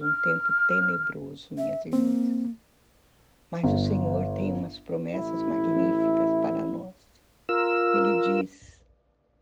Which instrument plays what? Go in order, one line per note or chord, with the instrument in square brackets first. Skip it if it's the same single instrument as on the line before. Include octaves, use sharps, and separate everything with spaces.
[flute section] F6
[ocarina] E5
[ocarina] A#3 [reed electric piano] C4
[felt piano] G1
[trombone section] A1 E4
[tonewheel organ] F4 A#4 E6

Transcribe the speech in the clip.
um tempo tenebroso, minhas irmãs. Mas o Senhor tem umas promessas magníficas para nós. Ele diz